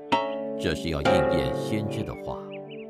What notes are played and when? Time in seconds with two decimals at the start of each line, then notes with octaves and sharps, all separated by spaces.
0.12 C#4 E5 A#5
1.05 A2 C#3 F#3 C4 F5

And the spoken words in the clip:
这是要应验先知的话。